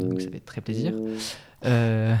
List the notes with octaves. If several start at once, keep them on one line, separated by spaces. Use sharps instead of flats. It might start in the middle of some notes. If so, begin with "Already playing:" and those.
Already playing: F#2
A2